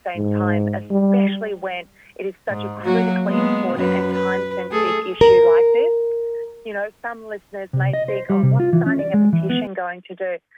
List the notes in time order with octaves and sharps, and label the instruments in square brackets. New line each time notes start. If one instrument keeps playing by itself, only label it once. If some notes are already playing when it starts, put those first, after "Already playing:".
[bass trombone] G#2
G3
[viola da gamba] G#2
F#3 A#3 F#4
G#3 A#3 B3
F#2 B4
B4
A3 G#4 A4
[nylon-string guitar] A#4
[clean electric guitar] C3
D#5
C5
G3
C3
F4
E3
C#4
D5
G#3
E3
B3